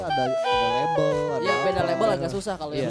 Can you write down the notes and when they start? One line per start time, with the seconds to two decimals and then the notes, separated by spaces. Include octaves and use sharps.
0.10 G5
0.27 E5
0.44 B4 G5
0.70 G#5
0.96 C#5
1.12 B4
1.29 A#4
1.46 G#4 C#5
1.63 G4
1.80 E4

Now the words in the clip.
kan ada ada label, ada Iya beda apa. label agak susah kalau yang Iya.